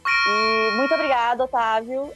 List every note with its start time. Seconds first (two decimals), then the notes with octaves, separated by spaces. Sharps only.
0.05 C#6 F6 A#6 D7 D#7